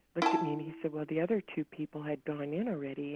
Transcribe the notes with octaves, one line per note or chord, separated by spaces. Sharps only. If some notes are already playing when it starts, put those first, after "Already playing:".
E4 A5